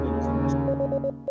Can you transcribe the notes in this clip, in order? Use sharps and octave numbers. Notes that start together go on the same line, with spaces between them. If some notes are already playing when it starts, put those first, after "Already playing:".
Already playing: D#2 C#3